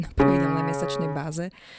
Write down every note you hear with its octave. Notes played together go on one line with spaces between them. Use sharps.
C#3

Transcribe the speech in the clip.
na pravidelnej mesačnej báze,